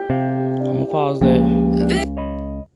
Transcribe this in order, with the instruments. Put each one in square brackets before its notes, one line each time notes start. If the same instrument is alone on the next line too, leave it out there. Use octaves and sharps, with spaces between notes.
[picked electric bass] C3 [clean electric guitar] C5 F5
[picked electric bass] C#2 C#3 [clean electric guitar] F3 A#3 B4
[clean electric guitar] C#5 D#5 B5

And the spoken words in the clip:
I'm to pause that.